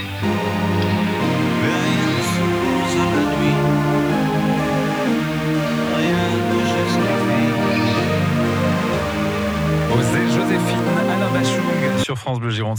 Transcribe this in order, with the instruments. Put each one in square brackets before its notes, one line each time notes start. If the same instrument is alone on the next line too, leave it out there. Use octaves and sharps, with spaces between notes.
[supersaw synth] G2 F3 G#3 A#5
C3 F3 A#3 D#4 C6
G#2 F3 C4 F4 C6
A#5
D3 G#3 D4 F4
D#3 G#3 C4 G#5
D5
D#3 A#3 D#4
D5
G#2 F3 A#3 F4
C5
A#2 G3 A#3 D#4 D5
G2 D3 F3 A#3 D#5
C5
D#2 D#3 G#3 D5
A#2 F3 A#3 D#4
A#2 G3 C4 C5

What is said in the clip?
Mais rien ne s'oppose à la nuit. Rien ne justifie. Osez Joséphine Alain Bachung sur France Bleu Gironde.